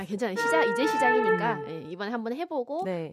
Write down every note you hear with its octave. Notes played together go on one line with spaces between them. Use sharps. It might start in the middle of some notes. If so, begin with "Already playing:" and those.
A#4
A4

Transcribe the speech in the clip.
아 괜찮아요. 시작 이제 시작이니까 음. 예, 이번에 한번 해보고 네.